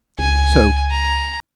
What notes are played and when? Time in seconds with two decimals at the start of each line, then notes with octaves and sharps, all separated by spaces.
0.19 C#2 G#5
0.91 A#5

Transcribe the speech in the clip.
So